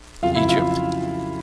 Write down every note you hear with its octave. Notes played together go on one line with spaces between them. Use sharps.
F2 C#3 F#3 F4 F5
E4 E5
F4 F5